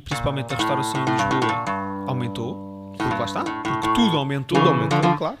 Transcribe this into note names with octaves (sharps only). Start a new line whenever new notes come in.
A#2
A#2
A2
A2
A2
G2
A2
A2
A#2
G2
A2
G2
A2
A2
A2
C#3 E3
D3 F3
D3 F3